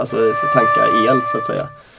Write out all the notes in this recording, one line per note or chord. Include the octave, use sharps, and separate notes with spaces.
D5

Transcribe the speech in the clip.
alltså tanka el så att säga.